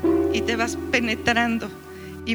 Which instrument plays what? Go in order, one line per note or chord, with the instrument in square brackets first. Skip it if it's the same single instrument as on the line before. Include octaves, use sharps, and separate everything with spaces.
[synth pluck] C#4 E4 F4 G4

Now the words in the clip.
y te vas penetrando y